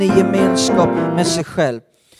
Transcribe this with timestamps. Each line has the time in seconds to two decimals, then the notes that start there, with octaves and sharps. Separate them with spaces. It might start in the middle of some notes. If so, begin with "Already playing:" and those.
Already playing: D4
0.09 A2 G3 C4 F4
0.38 A3 C4
0.67 A#2 G3 A#3 F4
0.96 E3
1.25 E4